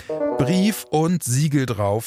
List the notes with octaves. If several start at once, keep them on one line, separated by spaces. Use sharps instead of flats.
D#3
D4
B2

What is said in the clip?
Brief und Siegel drauf.